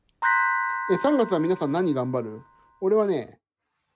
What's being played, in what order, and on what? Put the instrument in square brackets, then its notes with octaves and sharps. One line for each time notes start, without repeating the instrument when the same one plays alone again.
[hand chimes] A#5 C6 F#6 G6 A#6 B6